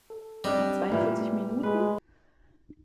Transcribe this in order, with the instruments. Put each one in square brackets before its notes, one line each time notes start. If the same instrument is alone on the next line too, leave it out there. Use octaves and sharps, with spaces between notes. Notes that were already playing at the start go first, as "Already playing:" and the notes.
[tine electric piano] A4
[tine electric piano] F#3 C4 [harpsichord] G3 [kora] D4 D#5
[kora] A#2 E3 A#3 [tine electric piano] A3
[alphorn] G#3 [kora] B4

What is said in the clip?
knapp 42 Minuten.